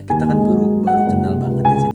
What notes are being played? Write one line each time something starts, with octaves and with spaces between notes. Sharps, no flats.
D#2 G#5
G#3
F#3
F#3
G#3 F#5
F#1
C3
C#2
C#3 G#5